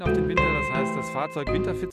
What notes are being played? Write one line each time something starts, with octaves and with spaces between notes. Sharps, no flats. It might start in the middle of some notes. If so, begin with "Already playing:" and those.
D2 C3 E3 G#3 F#4 A4
C#2 D3 G3 C5
E3 A3 G4
G#1 F#4 D#5